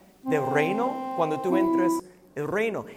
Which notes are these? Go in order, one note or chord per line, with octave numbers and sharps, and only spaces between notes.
C4
E4